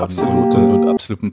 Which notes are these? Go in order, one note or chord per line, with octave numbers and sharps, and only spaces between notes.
A#3 G4